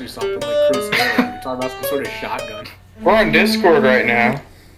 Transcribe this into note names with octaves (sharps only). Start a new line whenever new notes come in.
G3
D4
G#3
F#5
G4
C#5
A3
D#5
A3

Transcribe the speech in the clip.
or something like Chris Haley. You're talking about some sort of shotgun. We're on Discord right now,